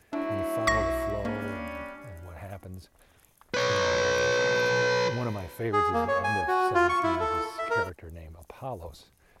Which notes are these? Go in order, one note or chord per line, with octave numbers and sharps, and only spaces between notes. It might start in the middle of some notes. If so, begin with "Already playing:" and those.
F#3 A3 D4 E4
B1 C#6 A#6
G3 A#3 C#4 D4
B4 C#5
G#4
A#3
C#5
G#5
F#4
F4
C#6
E4
A4
E5
A#4